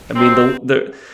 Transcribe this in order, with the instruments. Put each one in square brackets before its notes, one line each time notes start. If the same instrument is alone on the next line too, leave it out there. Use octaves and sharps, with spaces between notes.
[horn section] C3 F#3 C4